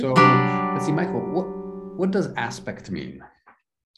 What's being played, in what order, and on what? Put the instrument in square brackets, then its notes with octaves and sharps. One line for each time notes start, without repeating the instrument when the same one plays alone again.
[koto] F#3 G3 D4 G4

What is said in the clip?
So let's see, Michael, what what does aspect mean?